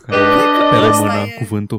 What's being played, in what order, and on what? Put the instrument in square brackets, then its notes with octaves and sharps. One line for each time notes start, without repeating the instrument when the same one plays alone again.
[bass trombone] D4 [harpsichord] G4 B4 [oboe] D5 [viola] D#5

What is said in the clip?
care e Cred că pe ăsta română e- cuvântul.